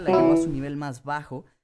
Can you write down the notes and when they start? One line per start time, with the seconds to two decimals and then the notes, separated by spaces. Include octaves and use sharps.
0.08 F#3
0.13 E4
0.18 E3